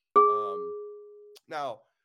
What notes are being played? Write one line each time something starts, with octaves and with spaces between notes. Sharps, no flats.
G#4